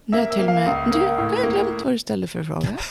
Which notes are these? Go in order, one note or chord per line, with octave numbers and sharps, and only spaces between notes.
A#3 E5
E5
A#3
F5
C#2
A#3
A2
A#3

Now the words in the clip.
Nu har jag till och med... Du, nu har jag glömt vad du ställde för fråga.